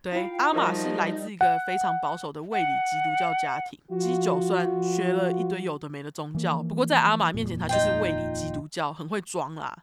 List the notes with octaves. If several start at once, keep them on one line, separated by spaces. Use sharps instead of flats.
E4 F4 F5 G5
F3 G3 D#4 F#4 G4 A#4 D#5
F#5
F#5
F3 F4 F#4
E3 F3 A#3
D#1 F2 A#2
D#4 F4 G5